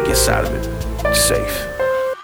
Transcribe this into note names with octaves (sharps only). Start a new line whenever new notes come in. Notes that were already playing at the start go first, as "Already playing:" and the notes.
Already playing: F#4 G4 A#4
C5
D5
C5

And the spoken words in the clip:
gets out of it safe.